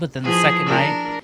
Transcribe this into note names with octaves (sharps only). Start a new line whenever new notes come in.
E3 F3 G#4
D4 A#4